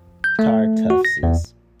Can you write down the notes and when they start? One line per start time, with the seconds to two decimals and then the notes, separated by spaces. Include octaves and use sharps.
0.24 G6
0.39 A3
0.90 F#4
1.05 A#6
1.23 E2